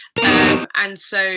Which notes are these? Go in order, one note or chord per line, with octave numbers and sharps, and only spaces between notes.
B3 D#4 G4 A#4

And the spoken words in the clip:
Um, and so